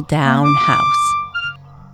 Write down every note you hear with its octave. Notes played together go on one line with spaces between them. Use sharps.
A#3
D6
F6